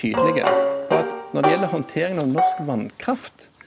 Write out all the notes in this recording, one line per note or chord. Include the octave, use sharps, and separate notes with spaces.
A#3 C5
C#3 F4 F#4
A#3 G4 A#4
E3 C4 G4
F#5